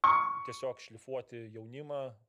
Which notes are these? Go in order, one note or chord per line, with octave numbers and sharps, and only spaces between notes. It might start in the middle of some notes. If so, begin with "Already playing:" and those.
C#6